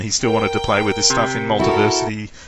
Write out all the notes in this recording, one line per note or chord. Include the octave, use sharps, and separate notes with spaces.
A#4 G5
C3
E4 F#4 A4 A#4